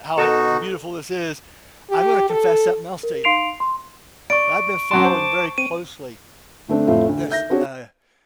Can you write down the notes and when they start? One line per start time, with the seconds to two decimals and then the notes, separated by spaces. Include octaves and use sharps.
0.18 B2 D#4 F#4 A4 A5 A#5
1.90 G4
2.30 A4
3.03 A#4
3.24 D#4 F5 C6 C7 D7 F7
3.60 C6
4.30 D5 C#6 D7
4.91 F#2 F#3 A5 C6 D6
5.04 C5
5.58 C4 D#7
6.68 D3 A3 C4 D4
6.87 F2 A2 A3 C4 F4
7.07 D2
7.30 E5 G6 A#6
7.50 C4 D4 F#4 G#4 C#5